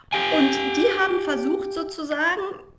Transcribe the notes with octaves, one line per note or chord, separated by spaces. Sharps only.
G4 F5 G#5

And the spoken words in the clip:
Und die haben versucht sozusagen,